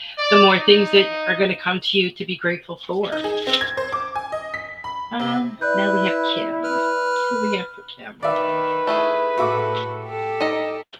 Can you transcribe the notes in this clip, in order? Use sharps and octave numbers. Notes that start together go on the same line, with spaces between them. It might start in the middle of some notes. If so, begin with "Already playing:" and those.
D5
D#4 D#5
D#4
G#4
C4
G#6
C5
D6
G#5
D#5
B6
B5
C3
E4 B4 D5 F#6 G6
B4 F6
D#3 B4 D5 E5
A3 E4 G#4
A2 F#4 A4 E5 D6
G4 A4
D#4 D#5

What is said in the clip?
the more things that are going to come to you to be grateful for. Um, now we have Kim. Who we have for Kim?